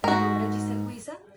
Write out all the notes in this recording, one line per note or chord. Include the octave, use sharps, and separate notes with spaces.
G#2 F#4 A#4